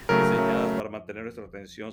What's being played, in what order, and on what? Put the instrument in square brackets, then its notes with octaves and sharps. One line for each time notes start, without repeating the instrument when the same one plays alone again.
[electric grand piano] C#3 F#3 A3 A#4
C#3 F#3 A3